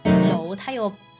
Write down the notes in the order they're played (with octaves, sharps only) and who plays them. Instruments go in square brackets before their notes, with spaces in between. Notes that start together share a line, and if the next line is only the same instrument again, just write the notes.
[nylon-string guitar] C3 D#3 F#3 A3 D#4